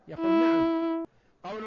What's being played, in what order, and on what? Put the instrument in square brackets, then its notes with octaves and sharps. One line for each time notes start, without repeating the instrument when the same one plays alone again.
[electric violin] E4